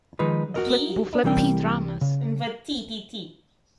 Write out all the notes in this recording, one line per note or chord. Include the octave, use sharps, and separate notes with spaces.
D#3 F3 G#3 D#4 B4
F#4 A#4 D#5
C2 E3 G3 C4 A#4 G5
C#3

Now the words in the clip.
Bufla, P bufla pode- P-dramas. Um T, T, T.